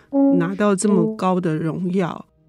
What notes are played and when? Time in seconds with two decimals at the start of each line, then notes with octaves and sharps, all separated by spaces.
0.13 C#4
0.87 A3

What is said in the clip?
拿到这么高的荣耀，